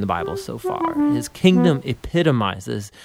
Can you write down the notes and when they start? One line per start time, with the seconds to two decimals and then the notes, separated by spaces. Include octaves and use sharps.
0.20 G4
0.64 F#4
0.80 E4
0.95 D4
1.53 B3